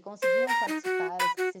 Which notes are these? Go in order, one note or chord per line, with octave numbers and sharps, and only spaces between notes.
C5
A#5
D#4
F#4
B5
F#4